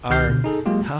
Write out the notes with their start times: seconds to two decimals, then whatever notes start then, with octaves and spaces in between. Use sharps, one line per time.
0.10 C#2 D#3 G4 F6 G6 C7
0.29 B2 D3
0.44 D#4 G#4 A4
0.66 F#3 G#3 A#3 F4 G4